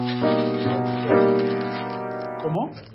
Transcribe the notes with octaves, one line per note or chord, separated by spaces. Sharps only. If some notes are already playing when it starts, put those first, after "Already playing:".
Already playing: B2
G3 A#3 D#4 G4
B2
G3 A#3 D#4 G4